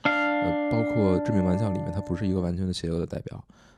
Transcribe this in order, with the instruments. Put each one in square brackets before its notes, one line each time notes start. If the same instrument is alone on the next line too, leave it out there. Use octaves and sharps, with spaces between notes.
[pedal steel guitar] D4 F5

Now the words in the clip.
呃，包括《致命玩笑》里面，他不是一个完全的邪恶的代表，